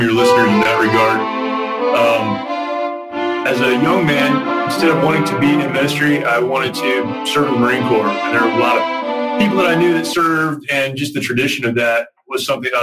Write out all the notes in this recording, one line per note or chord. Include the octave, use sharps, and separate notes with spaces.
G4 B4
F4 A4
E4 G4
A3 C4
B3 D4
C4 E4
D4 F4
D4 F4
B3 D4
A3 C4
D4 F4
E3 G3
E3 G3
D3 F3
D3
E3
B3 D4
A3 C4
B3 D4
A3 C4
D4 F4
C4 E4
B3 D4